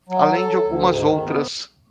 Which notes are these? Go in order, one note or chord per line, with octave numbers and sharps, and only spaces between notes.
F#3
A4
D2
G#2
D#3
B3